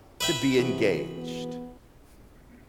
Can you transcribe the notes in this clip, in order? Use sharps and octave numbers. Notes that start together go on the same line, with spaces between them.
B4 E5 G5
C3 E3 F#4 G#4
B3